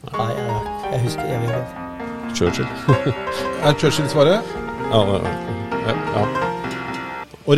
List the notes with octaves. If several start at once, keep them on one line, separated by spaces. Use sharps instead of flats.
G#3 C#6
G#3
A#5
G#3
G#5
G3 G5
D#3
F5
F2
C#5
F2 D#5
F2
A#3
A#2
C2
C2
C5
C2 C#5
G3
C5
C2 C#5
C5
G2 A#4
D#3
C#5
G3
F3 A#4
G#4
A#3
A#4
C3 A#4
G#4
A#3
F3
A#3
C2 A#4
G#4
D#3
A#4
C3
C5
C5
F3 A#4
C2
C2